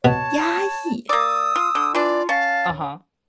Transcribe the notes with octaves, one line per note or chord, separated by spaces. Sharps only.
B2 C#5 A5
A#3 D5 D#6 E6
F4
D3
E3 D4 F4 D5
C#4 F5 A5